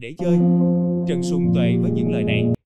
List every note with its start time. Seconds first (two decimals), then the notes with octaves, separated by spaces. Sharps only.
0.19 F3
0.40 C4
0.61 C5
0.81 F4
1.03 F4
1.23 F3
1.44 A#2
1.65 G4
1.85 G#3
2.06 G#3
2.27 A#2